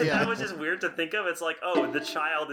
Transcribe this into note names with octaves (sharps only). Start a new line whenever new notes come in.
C2 G3 C4
D4 D#4 F4 G4 D#5 E5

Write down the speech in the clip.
that was just weird to think of. It's like, oh, the child